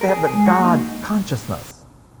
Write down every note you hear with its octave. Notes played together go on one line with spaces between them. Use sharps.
A#4
G#4
G#4
G#3
F#4
A#3
D#4